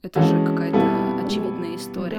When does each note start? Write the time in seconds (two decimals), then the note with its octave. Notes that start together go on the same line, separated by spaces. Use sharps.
0.16 E3 G#3 C#4 F#4 A4
0.73 B2 G3 B3 E4 A4